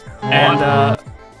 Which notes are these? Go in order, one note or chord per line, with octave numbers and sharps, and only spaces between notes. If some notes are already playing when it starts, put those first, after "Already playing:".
C3 G#3
D3
C#3
A2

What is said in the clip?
And uh